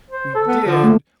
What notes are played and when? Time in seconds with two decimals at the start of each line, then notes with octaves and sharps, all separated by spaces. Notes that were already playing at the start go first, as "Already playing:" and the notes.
0.10 C5
0.35 A4
0.48 B3
0.66 D3 F3
0.83 A3 A#3